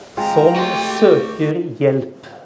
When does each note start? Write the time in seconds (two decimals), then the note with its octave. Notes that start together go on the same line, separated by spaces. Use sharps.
0.17 G#3 C4 F4 G5 A#5
0.56 A3 F#4 G4 C6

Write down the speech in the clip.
som søker hjelp